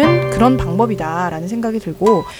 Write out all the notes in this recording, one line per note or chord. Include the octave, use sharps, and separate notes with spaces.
C3 A#3 G4 D5 C6
B5